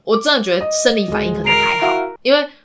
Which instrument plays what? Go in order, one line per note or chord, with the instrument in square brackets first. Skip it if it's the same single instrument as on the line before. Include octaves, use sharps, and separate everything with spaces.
[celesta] D6
[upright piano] D#5
[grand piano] D1 G#3
[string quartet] A#4 [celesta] C7 D7 F7
[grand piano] E4 F#4 F5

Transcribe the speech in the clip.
我真的觉得生理反应可能还好，因为